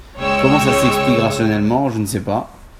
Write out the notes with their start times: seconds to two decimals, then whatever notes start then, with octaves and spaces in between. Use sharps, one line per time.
0.18 C#2 G#3 C#5 G5 C#6 E6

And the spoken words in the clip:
Comment ça s'explique rationnellement, je ne sais pas.